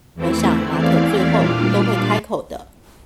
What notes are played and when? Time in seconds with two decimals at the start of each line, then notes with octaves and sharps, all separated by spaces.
0.15 E2 E3 A3 C4 E4
0.77 D5 F5
1.38 A#2 G3 D4 F4